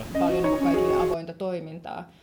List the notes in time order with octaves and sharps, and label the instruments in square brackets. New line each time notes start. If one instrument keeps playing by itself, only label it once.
[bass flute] C#4 [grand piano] D#5
[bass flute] F#4
[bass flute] D#4 [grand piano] C#5
[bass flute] C#4
[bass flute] F#4 [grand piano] G#4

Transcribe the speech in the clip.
paljon niin kuin kaikille avointa toimintaa.